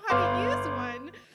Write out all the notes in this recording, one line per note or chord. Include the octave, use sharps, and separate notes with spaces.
G1 B3 F5 C6 D6